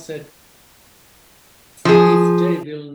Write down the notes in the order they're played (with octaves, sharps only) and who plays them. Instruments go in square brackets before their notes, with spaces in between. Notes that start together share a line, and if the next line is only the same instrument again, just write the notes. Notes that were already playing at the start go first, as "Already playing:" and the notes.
[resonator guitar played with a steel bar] F3 G#4